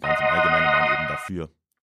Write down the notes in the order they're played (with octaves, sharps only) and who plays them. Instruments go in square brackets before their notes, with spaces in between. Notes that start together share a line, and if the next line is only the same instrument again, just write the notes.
[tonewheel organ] D#5 F#5 A#5 C6 D#6